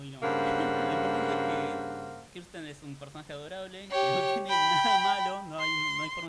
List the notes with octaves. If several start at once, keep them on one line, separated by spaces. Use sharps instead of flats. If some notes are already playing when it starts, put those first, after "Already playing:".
G2 C#3 A#3 C5 F#5
G4 C#5
G5 B5
C6